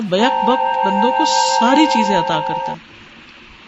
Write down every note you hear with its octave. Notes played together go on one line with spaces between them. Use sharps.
C5 G5 A5 A#5